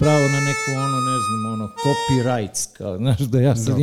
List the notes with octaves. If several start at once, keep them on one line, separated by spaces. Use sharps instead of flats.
A4
D#6
A#4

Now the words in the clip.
pravo na neku ono, ne znam, ono, copyrights, kao, znaš, da ja sad da.